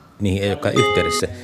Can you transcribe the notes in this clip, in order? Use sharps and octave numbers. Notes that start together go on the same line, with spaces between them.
G#4 D#6 C7 F#7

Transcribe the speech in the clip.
niihin ei olekaan yhteydessä,